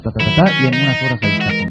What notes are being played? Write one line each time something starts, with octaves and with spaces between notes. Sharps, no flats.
D#3 F#3 E4
C#4
D#4
E3 G#3 E4
F#4
A#4